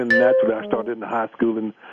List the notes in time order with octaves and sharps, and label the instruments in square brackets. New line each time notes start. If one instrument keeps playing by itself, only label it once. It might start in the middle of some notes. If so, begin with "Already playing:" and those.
[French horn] C5 [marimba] A6
[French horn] G#3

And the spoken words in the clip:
And naturally, I started in high school and